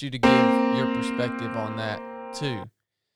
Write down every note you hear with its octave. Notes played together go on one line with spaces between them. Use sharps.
A#3 C4